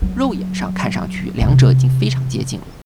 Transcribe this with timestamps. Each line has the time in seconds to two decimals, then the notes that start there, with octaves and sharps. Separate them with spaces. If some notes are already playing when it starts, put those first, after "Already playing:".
0.02 F#3
1.41 C3 E3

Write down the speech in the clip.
肉眼上看上去，两者已经非常接近了。